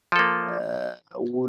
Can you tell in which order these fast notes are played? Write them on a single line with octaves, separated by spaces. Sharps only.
F3 A4 A#3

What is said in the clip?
آه